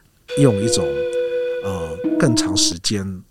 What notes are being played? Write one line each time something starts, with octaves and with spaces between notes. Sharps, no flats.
B4
F4
D#4 E4